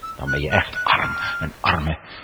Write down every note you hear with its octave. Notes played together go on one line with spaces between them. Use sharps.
E6
F#6
F#6
F#6
F6